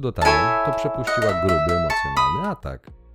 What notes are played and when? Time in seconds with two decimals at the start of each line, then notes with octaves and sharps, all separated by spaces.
0.21 A5
0.25 E4 A4 C#5 E5 G#5
1.07 D#5 F#5
1.22 D#5
1.29 E5
1.49 E5
1.69 E5
1.90 A5 C#6
2.17 B5 D#6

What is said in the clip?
dotarłem, to przepuściła gruby emocjonalny atak.